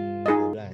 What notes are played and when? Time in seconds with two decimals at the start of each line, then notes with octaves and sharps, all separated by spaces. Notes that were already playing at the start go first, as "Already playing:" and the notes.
Already playing: F4
0.26 D#4 G#4 D#5